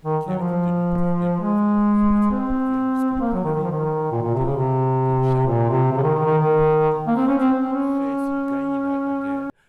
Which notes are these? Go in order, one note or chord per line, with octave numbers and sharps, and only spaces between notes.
D#3
F#3
F3
G#3
C4
A#3
F#3
D#3
D#3
F3
D#3
A#2
A#2
C3
C#3
C3
A#2
C3
C3
C#3
D#3
D#3
D#3
D#3
A#3
C4
C#4
C4
C4
C#4